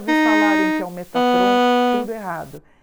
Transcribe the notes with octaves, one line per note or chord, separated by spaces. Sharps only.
D#4
B3